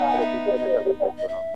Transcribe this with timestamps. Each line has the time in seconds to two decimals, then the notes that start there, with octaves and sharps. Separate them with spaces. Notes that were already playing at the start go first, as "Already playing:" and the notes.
Already playing: B3 D#4
0.09 F#5
0.21 E5
0.57 D#5
1.18 D#5
1.28 E5